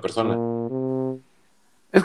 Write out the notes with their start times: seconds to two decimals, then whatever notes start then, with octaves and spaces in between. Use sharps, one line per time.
0.23 A#2
0.70 C3